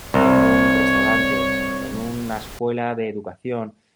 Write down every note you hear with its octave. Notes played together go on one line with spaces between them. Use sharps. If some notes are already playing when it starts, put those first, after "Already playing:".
C2 C#5